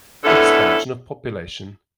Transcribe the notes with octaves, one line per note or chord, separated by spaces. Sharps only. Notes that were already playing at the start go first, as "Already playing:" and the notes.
D3 B3 C#4 E4 A4